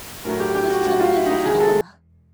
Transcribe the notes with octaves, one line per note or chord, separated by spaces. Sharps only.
A2 F#3 A3 A#4
G4
G4
F#4
A2 F#3 A3 F#4
F4
E4
D#4
E4
F2 C3 D#3 G#3 G#4
A4